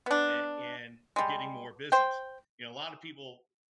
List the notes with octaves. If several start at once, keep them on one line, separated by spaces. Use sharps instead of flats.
B3 D4
G3 G#3
C5 G5